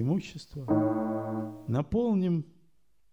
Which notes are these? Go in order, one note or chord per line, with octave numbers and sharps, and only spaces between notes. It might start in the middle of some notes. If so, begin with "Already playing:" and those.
A2 D#4